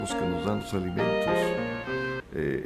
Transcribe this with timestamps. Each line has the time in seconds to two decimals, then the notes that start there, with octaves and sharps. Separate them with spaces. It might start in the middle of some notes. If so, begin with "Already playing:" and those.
Already playing: F5
0.10 A#3 C#4
0.98 G3 A#3 D#5
1.27 F3 G#3
1.43 C#5
1.57 A#2
1.87 C3 C5